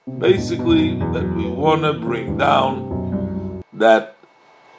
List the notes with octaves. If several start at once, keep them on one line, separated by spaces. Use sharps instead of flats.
C3
B2
A2
G2 B2
B2
F#2
B2
E2
F#3
B3
E3
E3
C3
G2 E3
A3
C3
F#2 B2
C2
C2